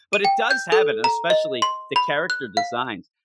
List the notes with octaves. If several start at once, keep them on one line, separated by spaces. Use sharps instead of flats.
D#7
G5
G6
A4
A#5
D#5
C6
B5
F#6
F5